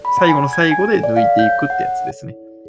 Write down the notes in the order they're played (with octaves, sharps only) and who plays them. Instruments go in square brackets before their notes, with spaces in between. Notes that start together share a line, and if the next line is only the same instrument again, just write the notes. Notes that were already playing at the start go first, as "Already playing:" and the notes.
[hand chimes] B5
G#5
G#6
G#5
D5
F5
G6
F#5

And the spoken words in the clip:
最後の最後で抜いていくってやつですね。